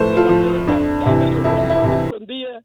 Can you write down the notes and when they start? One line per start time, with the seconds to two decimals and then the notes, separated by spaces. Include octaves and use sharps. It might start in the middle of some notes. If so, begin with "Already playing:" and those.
Already playing: A2 F3 A4 B4 C5
0.17 F4 A4
0.29 F3
0.67 F2 D4
1.06 C3 E3
1.44 F2 E4
1.70 E4
1.84 C3 E3